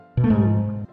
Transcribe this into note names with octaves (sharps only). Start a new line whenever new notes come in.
B2
A3
G#2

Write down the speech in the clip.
嗯，